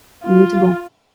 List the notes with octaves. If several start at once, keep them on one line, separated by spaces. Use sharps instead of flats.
F4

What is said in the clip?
É muito bom.